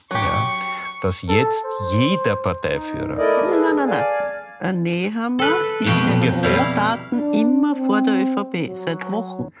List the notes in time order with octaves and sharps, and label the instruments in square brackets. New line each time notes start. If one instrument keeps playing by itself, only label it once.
[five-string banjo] F#3 G4 [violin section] C#6
[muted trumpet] A4
C5
[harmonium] D#4
A3 E4 A#4 D5 D#5
G#4 A4 B4 A5
D5 F5 G#5 A5
[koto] A4 B4
[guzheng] F2 B2 G5
[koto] G3 E4 F5
[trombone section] D4
C4
F#3